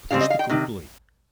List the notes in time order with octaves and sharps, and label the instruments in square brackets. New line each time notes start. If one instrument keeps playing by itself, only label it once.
[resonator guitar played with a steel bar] C#3 G3 C4 F5
D#5
F5
G5
C3 D#3